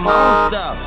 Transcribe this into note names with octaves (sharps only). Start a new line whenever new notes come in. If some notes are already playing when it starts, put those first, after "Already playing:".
G#3 D#4 A#4 D#5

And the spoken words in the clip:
my own style.